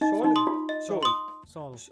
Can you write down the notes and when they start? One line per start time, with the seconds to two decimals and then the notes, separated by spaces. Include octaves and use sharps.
0.01 D#4 D#5
0.24 D#4
0.36 C6 D#6
0.47 F4
0.69 D#5
1.03 C6 D#6